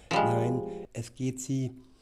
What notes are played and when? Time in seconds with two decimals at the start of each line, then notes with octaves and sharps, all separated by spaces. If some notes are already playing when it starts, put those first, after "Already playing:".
0.11 F3
0.13 G3
0.16 G#3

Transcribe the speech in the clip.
Nein, es geht sie